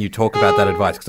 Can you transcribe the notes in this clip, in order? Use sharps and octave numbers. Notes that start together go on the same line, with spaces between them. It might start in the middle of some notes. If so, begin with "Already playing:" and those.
G#4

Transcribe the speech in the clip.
you talk about that advice because